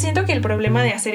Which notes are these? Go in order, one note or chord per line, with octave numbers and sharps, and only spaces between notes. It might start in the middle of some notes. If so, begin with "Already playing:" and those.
Already playing: G2
B2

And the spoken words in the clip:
siento que el problema de hacer